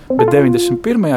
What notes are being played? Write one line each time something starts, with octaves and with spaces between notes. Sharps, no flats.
C4
A4
F4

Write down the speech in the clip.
bet 91.